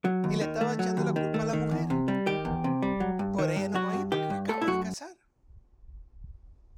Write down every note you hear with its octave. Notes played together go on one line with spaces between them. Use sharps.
F#3
D#2
D#3
A3
F#3
D#2
D#3
A3
D#3
E2
C3
G3
D#3 G4
E2
C3
G3
F#3
G2
D#3
G2
F#3 F#4
G2
D#3 G4
G2
A3 A4
E4
F#2 F#4